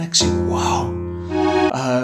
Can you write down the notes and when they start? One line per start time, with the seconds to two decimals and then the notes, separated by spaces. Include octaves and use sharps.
0.21 F2 G#2
1.26 D#4 F#4 G#5